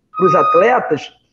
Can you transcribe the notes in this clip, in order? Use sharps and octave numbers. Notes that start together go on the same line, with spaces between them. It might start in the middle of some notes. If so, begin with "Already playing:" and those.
D#6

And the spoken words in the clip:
para os atletas,